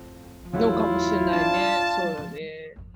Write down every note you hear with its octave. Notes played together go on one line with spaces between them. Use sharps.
E2 F#3 A3 E4 F4
D4 A5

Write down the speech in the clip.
うん。のかもしれないね。そうだね。